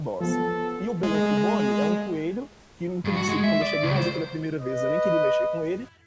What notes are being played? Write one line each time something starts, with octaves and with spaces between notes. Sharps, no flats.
F3 B3 A4
G#3
G2
F#4
G#3
E5
D5
C#2
C5
B4 D#5